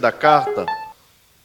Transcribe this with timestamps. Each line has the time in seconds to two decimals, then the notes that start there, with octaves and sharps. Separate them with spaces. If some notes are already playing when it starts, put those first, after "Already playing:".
0.24 G5
0.47 G#4
0.68 A5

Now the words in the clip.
da carta,